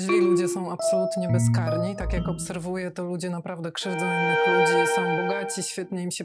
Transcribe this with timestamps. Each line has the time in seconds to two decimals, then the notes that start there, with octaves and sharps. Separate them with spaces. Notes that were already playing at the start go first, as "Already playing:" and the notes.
0.09 F4
0.79 E5
1.29 A#2
1.67 D#5
2.00 A1
2.17 E3
3.87 A#4 G5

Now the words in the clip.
źli ludzie są absolutnie bezkarni. Tak jak obserwuję, to ludzie naprawdę krzywdzą innych ludzi, są bogaci, świetnie im się